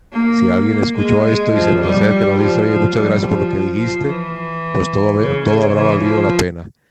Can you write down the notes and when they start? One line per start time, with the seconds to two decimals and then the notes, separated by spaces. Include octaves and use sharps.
0.12 A#3
0.69 A#3
0.97 G#3
1.25 G#3
1.53 F3
1.82 G3
2.38 F3
2.65 F3
2.95 G3
3.22 F3
3.79 F3
4.06 E3
5.19 C#3
5.47 C#3
5.76 E3
6.03 F3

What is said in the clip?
si alguien escuchó esto y se nos acerca y nos dice, oye, muchas gracias por lo que dijiste, pues todo, todo habrá valido la pena.